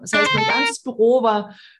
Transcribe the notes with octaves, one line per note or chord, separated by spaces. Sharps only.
D4
C5
A4
A#4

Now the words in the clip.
Das heißt, mein ganzes Büro war